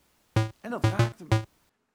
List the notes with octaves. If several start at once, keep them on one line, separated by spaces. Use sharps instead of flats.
A2
A2
A#2
A2